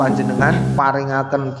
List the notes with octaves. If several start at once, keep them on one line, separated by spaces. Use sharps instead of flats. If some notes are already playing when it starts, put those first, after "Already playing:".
Already playing: C#3 C4 G#5
G#3 F#5
C2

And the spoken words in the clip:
panjenengan paringaken